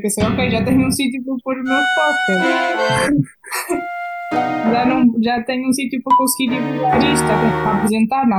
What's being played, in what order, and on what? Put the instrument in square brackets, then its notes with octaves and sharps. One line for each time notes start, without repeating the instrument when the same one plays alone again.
[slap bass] D#1 F#2 B2 G3
[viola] F#5
[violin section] C4 E4 F4
A3 C5 G6
[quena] F5
[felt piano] A#1 B2 [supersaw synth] D#4 [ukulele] G#4 B4 F#5
[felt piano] F1 C2 D#3
[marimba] B5
[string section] D3 D#4
[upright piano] D#2 [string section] D#3 [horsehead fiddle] F#4 A#4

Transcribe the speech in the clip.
Pensei, ok, já tenho um sítio para pôr os meus pósteres. já, não, já tenho um sítio para conseguir divulgar isto, já tenho, para apresentar, na